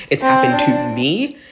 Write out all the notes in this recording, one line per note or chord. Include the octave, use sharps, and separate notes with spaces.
C4
D4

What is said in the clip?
It's happened to me.